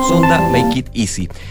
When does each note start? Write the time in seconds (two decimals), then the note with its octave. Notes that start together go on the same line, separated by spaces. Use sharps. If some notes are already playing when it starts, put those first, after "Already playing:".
Already playing: C4 C6
0.09 E3
0.23 F2 A5
0.39 G3
0.54 A#3